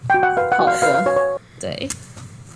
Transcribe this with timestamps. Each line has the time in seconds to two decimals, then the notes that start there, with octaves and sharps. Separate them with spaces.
0.10 F#4 G5
0.23 F#5
0.37 B4 F5
0.52 F#5
0.60 F#4
0.67 F5
0.82 B4 F5
0.94 F5
1.06 F#4 C#5
1.17 C#5